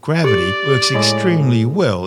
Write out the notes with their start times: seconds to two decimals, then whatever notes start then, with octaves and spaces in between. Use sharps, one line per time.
0.24 G4 D5
0.94 A2 G#3 G#4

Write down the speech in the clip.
gravity works extremely well